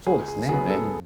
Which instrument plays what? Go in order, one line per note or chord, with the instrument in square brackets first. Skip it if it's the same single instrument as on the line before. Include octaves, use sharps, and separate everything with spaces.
[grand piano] C#2 G#4
G#4
C#3 F#3 B3 G#4
A4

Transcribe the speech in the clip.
そうですね。